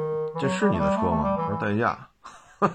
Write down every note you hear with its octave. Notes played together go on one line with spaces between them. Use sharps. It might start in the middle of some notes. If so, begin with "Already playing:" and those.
Already playing: D#3
E3
F#3
G3
A3
G3
A3
A3
G3
E3
E3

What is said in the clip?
这是你的车吗？他说代驾。